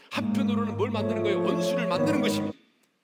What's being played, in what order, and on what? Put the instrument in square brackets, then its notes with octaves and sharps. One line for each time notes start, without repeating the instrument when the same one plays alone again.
[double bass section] G#2 [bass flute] A#3
[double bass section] F3 A3 [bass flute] C#5
[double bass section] G#2 D#3 B3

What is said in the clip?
한편으로는 뭘 만드는 거예요? 원수를 만드는 것입니다.